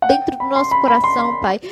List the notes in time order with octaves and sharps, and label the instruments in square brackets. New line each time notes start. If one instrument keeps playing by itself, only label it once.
[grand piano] F#5
G5
B5
C6
B5
B5
C6
C6